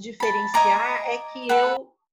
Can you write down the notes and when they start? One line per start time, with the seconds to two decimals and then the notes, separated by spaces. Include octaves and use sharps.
0.20 A5 B5
0.54 D#5 G#5 A#5 D6
1.49 A4 B4 F#5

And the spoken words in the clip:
diferenciar é que eu